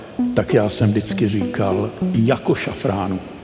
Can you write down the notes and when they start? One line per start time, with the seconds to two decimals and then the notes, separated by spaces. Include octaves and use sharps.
0.19 B3
0.50 F#4
0.80 A2
1.10 G3
1.41 B3
1.72 F#4
2.02 F#3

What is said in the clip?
tak já jsem vždycky říkal, jako šafránu.